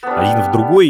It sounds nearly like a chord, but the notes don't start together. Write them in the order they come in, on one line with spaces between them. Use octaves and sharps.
B3 D4 G3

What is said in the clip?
Один в другой